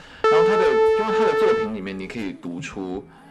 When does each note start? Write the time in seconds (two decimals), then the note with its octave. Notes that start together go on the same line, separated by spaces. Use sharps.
0.24 A4